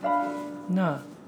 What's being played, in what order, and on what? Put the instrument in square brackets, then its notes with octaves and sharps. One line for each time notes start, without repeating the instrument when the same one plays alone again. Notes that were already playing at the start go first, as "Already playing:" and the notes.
[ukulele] D4 F5 B5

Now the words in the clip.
那